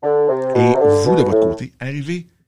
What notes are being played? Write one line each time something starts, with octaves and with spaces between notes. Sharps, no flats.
D3
C3
B2
C3
D3
B2
A2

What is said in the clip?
Et vous, de votre côté, arrivez